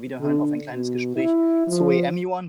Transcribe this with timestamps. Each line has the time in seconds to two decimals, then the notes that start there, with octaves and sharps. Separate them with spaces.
0.21 D3
0.71 B2
1.16 E4
1.67 F3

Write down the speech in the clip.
wieder hören auf ein kleines Gespräch zur EM, Johann.